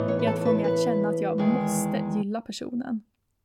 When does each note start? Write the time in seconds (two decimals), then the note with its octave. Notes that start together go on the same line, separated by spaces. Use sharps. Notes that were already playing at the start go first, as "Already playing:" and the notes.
Already playing: A2 E3 B3 D#4
0.08 C#5
0.19 B4
0.27 A4
0.45 B4
0.64 B4
1.38 E2 D#3 G#3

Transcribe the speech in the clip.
är att få mig att känna att jag måste gilla personen.